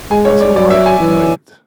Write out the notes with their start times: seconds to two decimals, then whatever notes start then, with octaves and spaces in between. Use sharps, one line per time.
0.11 G#3 G#5
0.25 C#5
0.41 D5
0.55 F#3 D5
0.70 E5
0.86 G#5
1.00 E3